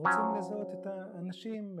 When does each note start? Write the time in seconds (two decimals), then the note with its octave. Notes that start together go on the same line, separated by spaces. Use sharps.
0.04 F3 F#3 C#4